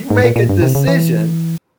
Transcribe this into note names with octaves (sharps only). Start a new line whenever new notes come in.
G#2
A#2
A#2
G2
C3
C#3
E3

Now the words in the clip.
you make a decision